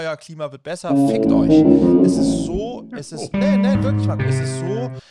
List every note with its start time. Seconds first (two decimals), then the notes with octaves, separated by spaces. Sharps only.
0.89 C#3
1.07 A2
1.25 A1
1.49 D#3
1.64 C#2
1.81 F2
1.98 F#2
2.15 A1
3.34 G3
3.74 G#2
4.19 C3